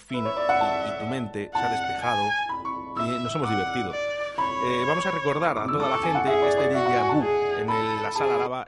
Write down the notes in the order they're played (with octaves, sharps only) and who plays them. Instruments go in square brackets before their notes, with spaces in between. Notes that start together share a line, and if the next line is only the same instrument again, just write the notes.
[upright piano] B4 [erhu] E5
[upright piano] C#5
D5
F#5
A5
[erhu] F#5 [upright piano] A5
[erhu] G#5
[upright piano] B5
C#6
[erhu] E5 [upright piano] E6
[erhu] F#5 [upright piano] D6
[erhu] D5
[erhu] C#5 [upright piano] B5
[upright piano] C#6
D6
D6
E6
[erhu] A4 [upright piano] D6
[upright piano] C#6
G#5
F#5
[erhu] G#4 [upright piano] E5
[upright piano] D5
D5
[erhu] F#4 [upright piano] E5
[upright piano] F#5
G#5
A5
[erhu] G#4
[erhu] A4 [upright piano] B5
[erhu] G#4 [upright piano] A5